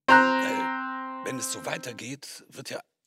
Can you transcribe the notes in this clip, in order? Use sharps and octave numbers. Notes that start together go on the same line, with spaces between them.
C4 A#5 F#6